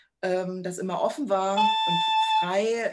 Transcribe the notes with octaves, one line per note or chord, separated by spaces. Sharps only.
A5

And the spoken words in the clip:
ähm, das immer offen war und frei.